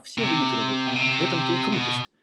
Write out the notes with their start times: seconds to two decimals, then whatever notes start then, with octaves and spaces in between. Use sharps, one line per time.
0.18 C3
0.87 B2
0.96 C3
1.73 B2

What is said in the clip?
Все выигрывают. В этом-то и крутость.